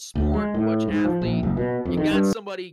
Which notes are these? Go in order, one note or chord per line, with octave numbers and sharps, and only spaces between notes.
D2
G#3
A2
G#2
F3
A#1
F#1
B2
F2
D#3
G2